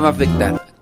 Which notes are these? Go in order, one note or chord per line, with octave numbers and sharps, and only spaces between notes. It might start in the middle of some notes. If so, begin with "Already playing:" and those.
Already playing: F#2
E2
E3 B3 D4